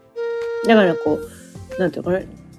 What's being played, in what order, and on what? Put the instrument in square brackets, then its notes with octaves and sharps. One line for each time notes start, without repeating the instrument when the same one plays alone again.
[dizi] A#4
C5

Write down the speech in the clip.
だからこう何て言うのかな